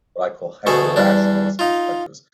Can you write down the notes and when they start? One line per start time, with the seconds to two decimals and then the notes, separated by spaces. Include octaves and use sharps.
0.67 D2 B2 A3 G#4 A4
0.96 E2 G3 D4
1.59 D#4 F4